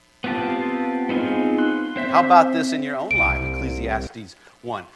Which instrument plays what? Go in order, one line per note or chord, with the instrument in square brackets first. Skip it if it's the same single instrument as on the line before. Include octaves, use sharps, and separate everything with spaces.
[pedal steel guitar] B3 C4 F4 G4 A5
B3 C4 D#4 F4 G#4
C6 F#6
C4 C5 E5
[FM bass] C2 [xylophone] D7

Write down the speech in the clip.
How about this in your own life? Ecclesiastes 1.